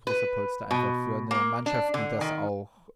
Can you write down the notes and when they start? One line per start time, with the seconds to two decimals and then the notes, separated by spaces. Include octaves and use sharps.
0.07 B4
0.71 B2
1.31 A#3
1.66 D4
1.94 D3
2.21 D#3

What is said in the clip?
großer Polster einfach für eine Mannschaft, die das auch,